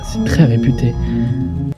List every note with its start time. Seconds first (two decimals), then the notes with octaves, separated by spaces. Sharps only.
0.01 D1
0.15 A3
0.26 C#3
0.42 A#2
0.63 F1
0.77 F3
0.93 B1
1.07 A#2
1.23 C3
1.41 E2
1.56 C#3